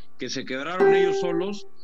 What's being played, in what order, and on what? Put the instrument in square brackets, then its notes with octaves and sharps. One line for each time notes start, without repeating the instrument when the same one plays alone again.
[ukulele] G4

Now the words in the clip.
que se quebraron ellos solos,